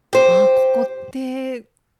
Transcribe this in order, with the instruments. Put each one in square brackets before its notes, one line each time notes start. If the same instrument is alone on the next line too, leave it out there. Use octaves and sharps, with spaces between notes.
[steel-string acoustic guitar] G4 C5